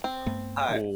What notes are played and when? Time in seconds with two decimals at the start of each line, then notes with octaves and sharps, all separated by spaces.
0.04 C4
0.26 G2 A3 B3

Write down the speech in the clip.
はい。